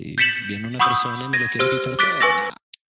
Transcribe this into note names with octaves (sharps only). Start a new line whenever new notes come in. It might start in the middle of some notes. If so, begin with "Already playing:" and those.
G6 A6 B6 C#7 E7 F#7
F#5 B5 C#6 D#6 E6 G6
G#6 A#6 D#7
G4 C5 E6 F6
D6 F#6 A6 B6 D7
B4 G#5 C#6 E6 A6 A#6